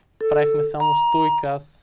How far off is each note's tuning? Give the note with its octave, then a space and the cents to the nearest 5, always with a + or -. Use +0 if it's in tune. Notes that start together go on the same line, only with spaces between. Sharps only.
A4 +10
A#5 +20